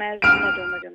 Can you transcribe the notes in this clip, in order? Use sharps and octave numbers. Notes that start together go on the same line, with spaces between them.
F6 D7